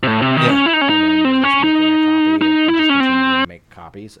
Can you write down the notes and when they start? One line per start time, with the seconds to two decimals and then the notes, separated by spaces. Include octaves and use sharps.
0.03 C3
0.07 A2
0.22 C3
0.37 D#3
0.47 C4
0.51 C#4
0.66 E4
0.73 D#4
0.81 C#4
0.89 D#4
1.25 C4
1.44 C#4
1.64 D#4
2.42 D#4
2.68 E4
2.79 D#4
2.89 C#4
3.00 C4